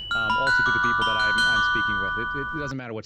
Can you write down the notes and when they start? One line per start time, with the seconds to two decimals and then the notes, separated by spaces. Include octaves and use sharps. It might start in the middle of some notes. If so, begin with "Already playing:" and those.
Already playing: F#7
0.11 F6
0.30 B5
0.47 F#6
0.66 D6
0.84 D6
1.02 B5 G7
1.20 F#6
1.38 F#6 G7
1.56 D6